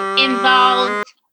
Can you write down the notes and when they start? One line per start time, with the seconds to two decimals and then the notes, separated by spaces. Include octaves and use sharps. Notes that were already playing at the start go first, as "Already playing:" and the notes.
Already playing: G3
0.87 G#3